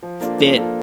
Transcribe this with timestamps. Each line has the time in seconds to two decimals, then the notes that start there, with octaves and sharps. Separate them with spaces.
0.03 F3
0.21 A#3 D4 F4 A4
0.38 F3
0.56 A#3 D4 F4 A4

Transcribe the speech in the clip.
fit